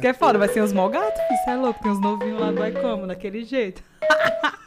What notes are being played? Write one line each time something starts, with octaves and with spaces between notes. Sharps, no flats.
D#3 A#3 E4 G#4
A#4
B4
B4
C#5
E5
E5
F#5
G#5
G#5
B5
A#5
B4
F#3 C#4 E4 A#4
B4
C#5
D#5
E5